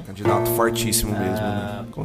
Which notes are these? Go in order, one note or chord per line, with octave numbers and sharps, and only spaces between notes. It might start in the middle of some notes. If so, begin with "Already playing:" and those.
A#2 A3